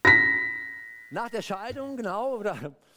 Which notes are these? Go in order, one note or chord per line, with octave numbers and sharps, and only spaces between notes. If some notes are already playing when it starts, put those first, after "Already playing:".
A#6 B6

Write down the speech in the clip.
Nach der Scheidung, genau, oder